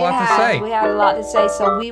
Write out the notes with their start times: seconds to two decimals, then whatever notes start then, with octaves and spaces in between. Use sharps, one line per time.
0.11 B5
0.30 G4 F5 A5 B5 D6 E6
0.81 D#4 F#4 G#4 B4 D#5
1.02 D5 F#5 A5
1.36 D4 B4 D5 E5 A5 D6
1.62 G#4 F5 D6 E6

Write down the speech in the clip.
lot has. to say. We had a lot to say, so we